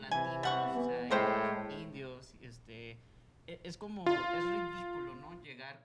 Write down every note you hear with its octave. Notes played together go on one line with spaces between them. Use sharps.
C3 E3 G#5
G3 F#5 C#6
B3
A2 G#3 A#4 C5 G5
F4